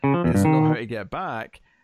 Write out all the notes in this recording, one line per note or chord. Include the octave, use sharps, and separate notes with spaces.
C#3
F3
E2
G2
D#3